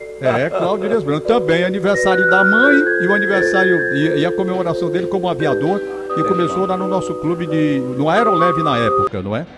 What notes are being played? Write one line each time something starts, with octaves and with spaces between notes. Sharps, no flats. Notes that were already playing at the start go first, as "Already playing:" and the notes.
Already playing: F#4 A4 D5 C7
F#4 A4 D5
F#4 B4 D5
F#4 B4 D5 A#6
F#6
F6
F#6
F4 A4 C5 G6
G6
G#6
G#6
F4 A4 C5 A6
G#6
G6
F4 A4 C5
F4 A4 C5
D#4 G4 B4 D5 G6
D#4 G4 B4 D5 D#6
D#4 F#4 B4 D5
D#4 F#4 B4 D5
G4 C5 D#6
C#6
D6
G4 C5 D#6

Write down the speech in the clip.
É, Cláudio Dias Branco. Também aniversário da mãe e o aniversário e, e a comemoração dele como aviador, que começou lá no nosso clube de. no Aeroleve na época, não é?